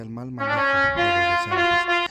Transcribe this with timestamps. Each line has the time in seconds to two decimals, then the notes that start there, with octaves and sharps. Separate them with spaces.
0.38 C#4
0.47 D4
0.55 C#4
0.97 F4
1.51 F#4
1.56 F4
1.86 F4